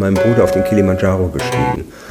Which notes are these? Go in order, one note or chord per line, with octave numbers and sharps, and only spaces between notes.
F#3
B2
B2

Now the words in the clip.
meinem Bruder auf den Kilimanjaro gestiegen.